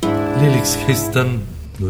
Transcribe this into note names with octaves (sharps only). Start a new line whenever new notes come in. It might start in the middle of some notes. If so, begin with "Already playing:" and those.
G#2 D4 E4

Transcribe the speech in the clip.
Lillichgestan, ¿lo